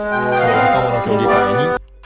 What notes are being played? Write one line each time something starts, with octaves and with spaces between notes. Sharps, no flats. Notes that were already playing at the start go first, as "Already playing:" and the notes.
Already playing: G#3
B2 G5
B3 G5
F5
D#5
C4 F5
G3
G3
G3
B3 D5
B3